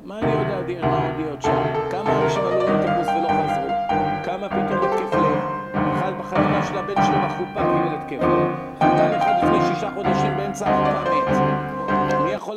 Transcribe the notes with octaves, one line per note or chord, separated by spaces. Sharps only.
D2 C3 D#3
D2 C3 D#3
D2 C3 D#3 A4
A4
D2 C3 D#3 A4
A#4
D5
D#5
D5
G1 G2 D#3 D#5
F5
G5
G1 G2 D#3 G5
F5
F5
G1 G2 D#3 G5
G1 G2 D#3 F5
C5
G4
A4
F1 D#2 D3 G3 C5
F1 D#2 D3 G3
F1 D#2 D3 G3 D5
F1 D#2 D3 G3 G5
D#2 D3 F3 C4 D#4
D#2 D3 F3 C4 D#4
D#2 D3 F3 C4 D#4 G5
D#5
F5
G5
F5
D#2 D3 F3 C4 D#4
D2 D3 G3 C4 F5
D2 D3 G3 C4 D#5
D5
C5
D2 D3 G3 C4
D2 D3 G3 C4 C5
C5